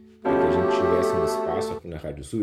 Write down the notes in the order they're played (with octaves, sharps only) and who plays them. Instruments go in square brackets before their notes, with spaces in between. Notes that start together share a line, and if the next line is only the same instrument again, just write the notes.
[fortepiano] B2 F3 C#4 [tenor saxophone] A3 [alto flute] G4 [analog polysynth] A4